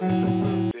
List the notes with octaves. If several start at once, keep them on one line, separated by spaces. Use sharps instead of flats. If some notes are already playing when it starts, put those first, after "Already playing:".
Already playing: F#3
A2
A2
A2